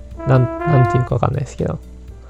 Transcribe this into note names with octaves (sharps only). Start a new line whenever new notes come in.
E4
F4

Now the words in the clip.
なん、なんていうかわかんないですけど、